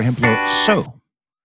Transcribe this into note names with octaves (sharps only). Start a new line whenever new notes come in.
D4 F#4 G4 B4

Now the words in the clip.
ejemplo, so